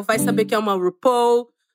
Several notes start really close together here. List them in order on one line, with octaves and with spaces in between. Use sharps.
B3 C#3 D4 G3